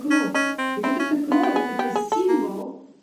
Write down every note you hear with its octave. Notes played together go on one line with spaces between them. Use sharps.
C#4
C#4 D#4
C4
C4 E4
C#4
B3 F4
G4
G#4
G4
G#4
A4
A#3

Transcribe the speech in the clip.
кровь. И вот эта кровь, это символ